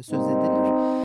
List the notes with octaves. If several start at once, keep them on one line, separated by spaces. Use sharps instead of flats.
G#2 G3 A#3 C4 D#4